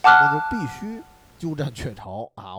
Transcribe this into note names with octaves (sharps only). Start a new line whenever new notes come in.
F#5 A5 D6 F6 F#6